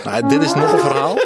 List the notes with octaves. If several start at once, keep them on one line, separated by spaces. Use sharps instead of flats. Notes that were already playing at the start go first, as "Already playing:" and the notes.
C#4
D4
F4
A4
G#4
F4